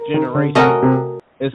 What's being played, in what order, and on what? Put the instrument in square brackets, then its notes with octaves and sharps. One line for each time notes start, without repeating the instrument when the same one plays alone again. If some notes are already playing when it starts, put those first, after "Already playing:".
Already playing: [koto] A#4
[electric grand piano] D#3
D3
[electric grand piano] C3 [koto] A3 C#4 F#4 A#4 D#5
[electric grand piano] C3